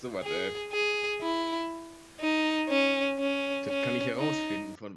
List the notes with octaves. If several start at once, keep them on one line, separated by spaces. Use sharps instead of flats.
G#4
G#4
E4
D#4
C#4
C#4
C#4
D#4